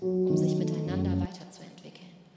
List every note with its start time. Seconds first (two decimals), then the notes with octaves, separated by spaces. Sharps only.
0.02 F#3
0.30 D#3
0.58 A3
0.86 F#2